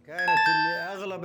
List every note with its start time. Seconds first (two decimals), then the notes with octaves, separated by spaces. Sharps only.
0.19 G#6
0.28 A5
0.37 A6
0.46 G6